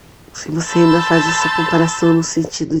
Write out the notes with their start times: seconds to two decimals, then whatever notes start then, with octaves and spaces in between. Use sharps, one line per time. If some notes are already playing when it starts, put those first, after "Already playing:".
0.66 A5 B5 C6 E6 G6 A6